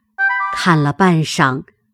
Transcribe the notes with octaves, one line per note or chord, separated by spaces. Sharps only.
G5
B5
D6